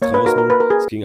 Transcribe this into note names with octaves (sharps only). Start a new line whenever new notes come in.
A#3 C#5
B4
D#4 F#4 A#4
A#4
A#3 B4
A#4
G#4